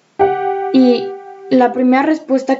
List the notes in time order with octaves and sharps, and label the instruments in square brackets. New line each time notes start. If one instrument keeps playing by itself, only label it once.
[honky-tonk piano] G4 F#5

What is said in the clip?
Y la primera respuesta